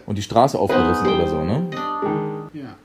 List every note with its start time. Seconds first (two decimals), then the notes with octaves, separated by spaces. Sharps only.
0.69 B3 D#4 G#4 B4 C5
1.05 G3 C5 G5
1.72 D4 D#5
2.02 D#3 G#3